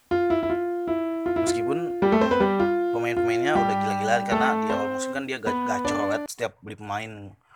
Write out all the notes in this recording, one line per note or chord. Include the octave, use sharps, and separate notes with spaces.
F4
E4
E4
F4
E4
F4
E4
F4
G3 G4
A3 A4
C4 C5
B3 B4
G3 G4
F4
F4
G3 G4
A3 A4
C4 C5
B3 B4
D4 D5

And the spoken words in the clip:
meskipun pemain-pemainnya udah gila-gilaan karena di awal musim kan dia gacor banget setiap beli pemain